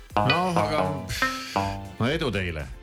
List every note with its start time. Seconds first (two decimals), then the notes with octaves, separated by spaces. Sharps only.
0.17 G#2
0.30 B4
0.56 G#2
0.78 F#2
1.22 C4
1.56 G2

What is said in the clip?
noh, aga no edu teile,